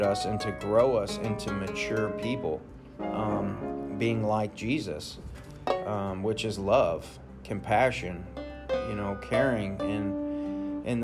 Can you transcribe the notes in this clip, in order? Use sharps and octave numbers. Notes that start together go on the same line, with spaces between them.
F#4
D#5
C#5
E5
E5
G#3
G3
C#4
G#3
C5
B5
G#2 F#3 G#4 F5
G1 F4
C#3 G#3 F4
F#4 C#5
D4
B3 C5
D5 E5
D4 D5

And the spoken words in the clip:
us and to grow us into mature people um, being like Jesus um, which is love compassion you know caring and and